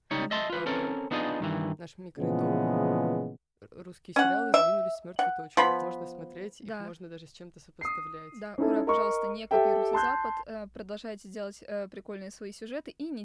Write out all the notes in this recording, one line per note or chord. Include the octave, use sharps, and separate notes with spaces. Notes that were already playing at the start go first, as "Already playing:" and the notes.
C#2 G3 D#4 C#5
D#5 E5 A5 C6
F4 B4
C4 C#4 A4 A#4
B3 D4 D#4 F4 G#4
G2 D#3 E3
A#2 C#3 E3 F3 G#3 B3
C#4 F#5
E5
F#5
F3 B3 B5
D#6 C7
C#4 D#4 E4 A4
A#4 D#5 C#6
G4 A4 E5 G5
A5 C6 F#6 G6